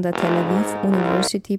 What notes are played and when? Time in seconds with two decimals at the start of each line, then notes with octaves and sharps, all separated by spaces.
0.11 F1
0.44 G#2
0.89 C2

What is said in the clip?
der Tel Aviv University